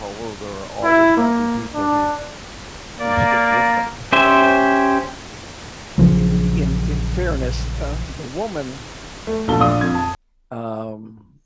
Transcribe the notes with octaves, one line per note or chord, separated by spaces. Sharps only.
E4
A#3
D4
A#3 D5
C#4 G4 C5 E5
A#1 C#3 F3 F#3
A3
A#1 B2 A3 A5 G7
A#1 D4 F5 D#6
F2 G#6
A5